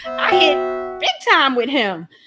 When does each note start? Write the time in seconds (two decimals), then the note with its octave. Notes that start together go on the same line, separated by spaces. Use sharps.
0.06 B3 C5 E5
0.32 F#4 G5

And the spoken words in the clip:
I hit big time with him,